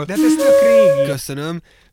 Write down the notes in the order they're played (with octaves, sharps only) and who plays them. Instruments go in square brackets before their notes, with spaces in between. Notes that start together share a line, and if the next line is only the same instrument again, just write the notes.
[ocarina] D#4
C#5